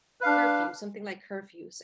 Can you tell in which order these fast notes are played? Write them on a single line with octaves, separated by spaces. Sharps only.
B4 F5 D4